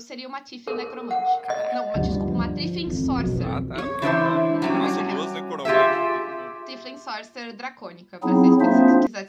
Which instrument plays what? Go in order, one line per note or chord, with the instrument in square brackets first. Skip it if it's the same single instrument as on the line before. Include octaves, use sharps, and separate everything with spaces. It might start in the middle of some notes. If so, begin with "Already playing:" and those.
[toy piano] A#4
F#5
D#5
[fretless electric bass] D2 G2 F3 D4
F3
G#1 F2
B1 F#2 B2
F2
[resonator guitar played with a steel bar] C#5
E3 D4 E4 C5
F#3 G3 C#4
F4 G4 G#4 E5
[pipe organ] F#3 B3 C4 D#4 E4 G#4
A#3 C4 D4 F4 C5 E5